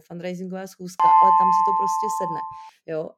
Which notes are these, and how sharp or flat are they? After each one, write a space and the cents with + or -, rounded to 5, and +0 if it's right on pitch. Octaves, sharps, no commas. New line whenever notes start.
A5 +0 C6 +0